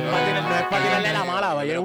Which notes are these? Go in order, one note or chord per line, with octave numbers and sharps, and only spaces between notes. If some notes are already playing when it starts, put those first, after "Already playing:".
Already playing: D#3
G#3 D#4 B4 F#5
G#3 B3 F#4
C#3 D#4 F#4 C#5 F#5
F#3
D#3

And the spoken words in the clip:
es tirar- no es que pa' yo tirarle la mala, vaya.